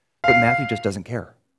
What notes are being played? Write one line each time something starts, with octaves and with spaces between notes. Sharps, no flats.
F5 C7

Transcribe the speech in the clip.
But Matthew just doesn't care.